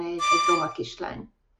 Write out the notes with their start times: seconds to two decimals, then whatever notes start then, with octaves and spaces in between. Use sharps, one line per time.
0.20 D6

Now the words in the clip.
egy, egy roma kislány.